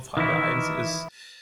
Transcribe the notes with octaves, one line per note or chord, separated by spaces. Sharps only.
D#3 E3 E4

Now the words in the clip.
Frage eins ist,